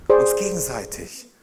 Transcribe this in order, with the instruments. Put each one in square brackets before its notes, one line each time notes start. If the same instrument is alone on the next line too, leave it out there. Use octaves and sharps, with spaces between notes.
[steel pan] G#4 C5 D5